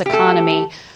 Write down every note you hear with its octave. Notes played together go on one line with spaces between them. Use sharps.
A3 G4 A4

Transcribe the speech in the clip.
economy